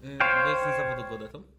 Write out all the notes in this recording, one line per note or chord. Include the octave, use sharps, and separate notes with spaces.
C5 C#5 F5 G5